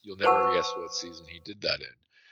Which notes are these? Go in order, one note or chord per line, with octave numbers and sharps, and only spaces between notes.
B4 C5 F#5 A5 C#6 E6